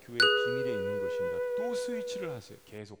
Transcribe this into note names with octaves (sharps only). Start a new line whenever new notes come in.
G#4 B4 F#6